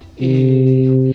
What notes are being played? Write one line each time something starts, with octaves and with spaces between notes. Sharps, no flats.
C3